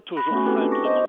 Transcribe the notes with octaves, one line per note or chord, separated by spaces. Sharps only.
B5 F#6 A#6
A3 B3 C#4 F#4
C4 E4 F#4 G4 A4 B4
D4
C#6 D6 A#6
C5 D#5